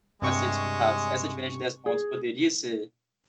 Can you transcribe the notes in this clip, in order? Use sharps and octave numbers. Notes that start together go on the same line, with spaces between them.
G2 C3 G#3 C#6
G#4